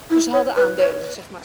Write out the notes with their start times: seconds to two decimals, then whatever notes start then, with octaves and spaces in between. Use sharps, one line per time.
0.10 E4
0.33 C#5
0.56 B4
0.79 C#5